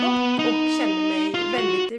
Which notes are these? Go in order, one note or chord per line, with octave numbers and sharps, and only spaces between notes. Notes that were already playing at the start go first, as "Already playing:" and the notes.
Already playing: B3
D#4
F4
F#4